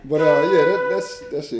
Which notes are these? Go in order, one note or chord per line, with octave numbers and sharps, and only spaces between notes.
B4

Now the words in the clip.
But uh, yeah, that that's that shit.